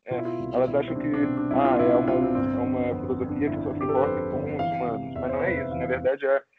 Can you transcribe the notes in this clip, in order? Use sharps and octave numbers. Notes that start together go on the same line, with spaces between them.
B2 F4
E4
F4
C2
B2 E4
C4
C2 D4
D4
B2 C4
D4
C2 E4
F4
B2 E4
D4
C2 F4
C4
G1 C4
D3
C4
F2 B3
C4
G1
D4
G1 E4
D3
G4
A4
B4
F2 C5
G1
E3 F5
C3
E2 E5
C5
B4
F1 C5
E5
E3 F5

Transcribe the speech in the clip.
É, elas acham que ah, é, uma, é uma filosofia que só se importa com os humanos, mas não é isso. Na verdade, é,